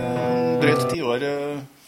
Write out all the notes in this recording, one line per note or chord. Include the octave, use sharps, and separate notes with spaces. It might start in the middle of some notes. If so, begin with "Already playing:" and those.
Already playing: B2
B2
C3